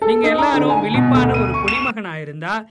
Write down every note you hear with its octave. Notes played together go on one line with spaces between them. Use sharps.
A4
D#4
A#5
D3
G#5
B2
D2
D#7
C#6
E7